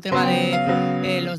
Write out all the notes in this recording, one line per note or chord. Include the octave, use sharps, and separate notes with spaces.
C#3 F#3 B3 C6
G5
F5
C#3 F#3 B3